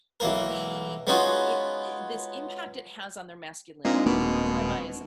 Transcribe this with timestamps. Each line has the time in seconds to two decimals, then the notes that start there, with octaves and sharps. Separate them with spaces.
0.20 B1 E3 A#3 A#4
1.07 G#3 B3 C#4 D#4 F4 F#4
3.85 A#2 G#3 C4 D4 D#4
4.06 D#1 B2 A#3